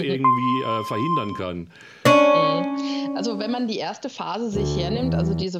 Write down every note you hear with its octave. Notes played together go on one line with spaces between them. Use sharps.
C6
C#4 D4
D2
E2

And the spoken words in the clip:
irgendwie äh, verhindern kann? Mhm. Also wenn man die erste Phase sich hernimmt, also diese